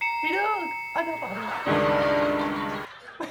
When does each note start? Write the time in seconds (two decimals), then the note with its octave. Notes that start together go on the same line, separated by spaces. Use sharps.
0.01 A#5 C7 C#7 E7
1.66 C#2 G2 D#3 D4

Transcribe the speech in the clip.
Dis donc Ah non, pardon